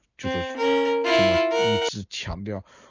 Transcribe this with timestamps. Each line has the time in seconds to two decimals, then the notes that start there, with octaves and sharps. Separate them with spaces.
0.24 C4
0.57 C#4 A#4
1.04 E4 F4
1.50 A#4 F#5